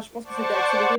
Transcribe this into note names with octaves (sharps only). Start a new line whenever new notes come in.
C5 D5 F#5 A5 C#6 D6